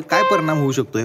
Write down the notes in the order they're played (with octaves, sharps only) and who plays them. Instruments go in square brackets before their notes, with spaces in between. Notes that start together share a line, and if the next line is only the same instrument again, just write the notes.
[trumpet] C5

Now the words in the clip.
काय परिणाम होऊ शकतोय?